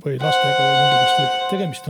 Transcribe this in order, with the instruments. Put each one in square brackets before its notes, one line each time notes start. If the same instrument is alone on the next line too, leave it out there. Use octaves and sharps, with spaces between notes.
[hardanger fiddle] C5 F#5